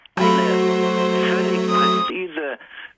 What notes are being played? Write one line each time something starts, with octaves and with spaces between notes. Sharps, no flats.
F#3 A3 F4 B5
F#4 C5
C4 D#6